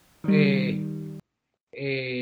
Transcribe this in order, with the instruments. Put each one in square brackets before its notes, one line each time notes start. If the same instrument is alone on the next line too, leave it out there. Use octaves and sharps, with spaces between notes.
[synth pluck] D#3 G3